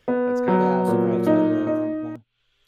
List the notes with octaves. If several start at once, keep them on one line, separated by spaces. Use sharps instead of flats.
B3
F#3
A#2
D#4
D#4